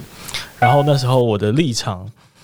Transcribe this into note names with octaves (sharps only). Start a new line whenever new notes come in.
F#5